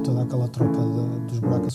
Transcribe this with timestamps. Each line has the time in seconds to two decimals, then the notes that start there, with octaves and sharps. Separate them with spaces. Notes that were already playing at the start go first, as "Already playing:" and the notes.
Already playing: C#3 E3 A3 C#4
0.59 C#3 E3 A3 C#4
1.42 G1 F#2 D3 F3 A#3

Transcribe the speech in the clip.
toda aquela tropa dos buracos